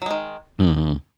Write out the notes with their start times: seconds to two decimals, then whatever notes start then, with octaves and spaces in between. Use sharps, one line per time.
0.02 F#3
0.06 G#3
0.11 D#3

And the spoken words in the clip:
Mm-hmm.